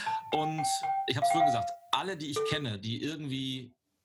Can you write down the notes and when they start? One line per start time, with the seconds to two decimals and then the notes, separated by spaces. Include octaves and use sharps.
0.06 A5
0.32 G5
0.58 G5
0.83 G5
1.22 F5
1.31 G5
1.40 F5
2.36 A4